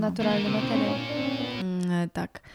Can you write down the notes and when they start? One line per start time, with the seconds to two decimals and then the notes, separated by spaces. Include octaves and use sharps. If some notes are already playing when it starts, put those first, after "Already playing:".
0.20 E3 A#3
0.33 D3
0.46 C3 C4
0.59 B2 C4
0.72 A#2 C#4
0.84 C#4
0.97 C#4
1.09 D4
1.17 C4
1.22 C#4
1.39 B3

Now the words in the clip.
naturalny materiał. Mm, tak.